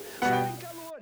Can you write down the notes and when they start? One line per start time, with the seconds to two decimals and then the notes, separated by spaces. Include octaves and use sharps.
0.22 B2 G3 B3 F#5
0.33 G5